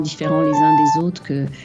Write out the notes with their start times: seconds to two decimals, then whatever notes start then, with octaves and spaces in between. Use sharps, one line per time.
0.23 C#5
0.53 A5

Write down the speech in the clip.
différents les uns des autres que